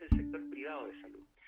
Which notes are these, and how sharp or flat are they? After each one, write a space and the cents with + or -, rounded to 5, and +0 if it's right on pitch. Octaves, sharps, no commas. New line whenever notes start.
D4 -20